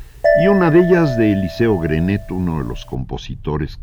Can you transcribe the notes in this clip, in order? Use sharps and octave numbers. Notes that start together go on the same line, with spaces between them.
D5 E5 A6